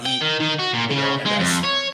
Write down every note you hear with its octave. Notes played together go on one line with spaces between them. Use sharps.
G5
D#3
D#3
F#4
A#2
C#3
G#3
F2
C#5